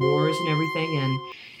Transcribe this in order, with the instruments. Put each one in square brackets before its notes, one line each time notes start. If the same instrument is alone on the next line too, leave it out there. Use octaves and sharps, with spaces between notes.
[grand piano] F#4 C5 [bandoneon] C6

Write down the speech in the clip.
wars and everything, and